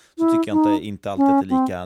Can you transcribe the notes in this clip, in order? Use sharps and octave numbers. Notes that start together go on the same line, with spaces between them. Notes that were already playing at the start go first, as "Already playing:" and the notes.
E4
D#4
C#4
C4